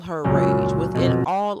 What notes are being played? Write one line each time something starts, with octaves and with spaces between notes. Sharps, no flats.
C#2 F#2 A#2 C#4
F2 B2